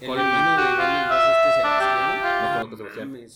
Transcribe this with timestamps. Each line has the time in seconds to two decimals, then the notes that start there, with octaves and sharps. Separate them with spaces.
0.17 G4
0.58 F#4
0.79 F4
1.11 E5
1.64 D4
1.80 G4
2.23 F4